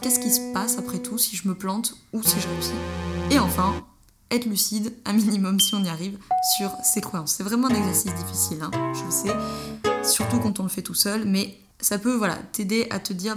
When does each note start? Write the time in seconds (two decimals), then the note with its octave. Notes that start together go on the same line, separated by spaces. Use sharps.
0.02 B3
2.25 E2 F3
5.59 G7
6.31 F#5
7.69 F#2 D#3 G#3
8.07 F#2
8.73 C3 E4
9.27 D2 D#5
9.84 B3 C#4 G#4
10.19 F#2 A2 G3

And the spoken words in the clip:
Qu'est-ce qui se passe après tout si je me plante ou si je réussis? Et enfin, être lucide, un minimum si on y arrive, sur ses croyances. C'est vraiment un exercice difficile, hein, je le sais, surtout quand on le fait tout seul, mais ça peut voilà, t'aider à te dire,